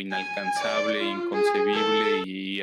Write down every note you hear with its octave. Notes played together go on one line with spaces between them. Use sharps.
G#5
D5
F4
G#4
A4